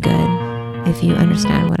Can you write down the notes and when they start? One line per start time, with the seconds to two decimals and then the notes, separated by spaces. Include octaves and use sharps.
0.04 A#2 A#4
0.40 A#2
0.74 A#2
1.09 G#3
1.45 B4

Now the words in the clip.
good if you understand what